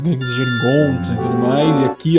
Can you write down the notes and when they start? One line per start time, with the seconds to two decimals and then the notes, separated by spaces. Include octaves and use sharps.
0.21 F6 A6
0.78 F#2 F3 C4
1.17 A3 C4 F#4 G4
1.59 A#3 C#4 D4 F4 F#4 A4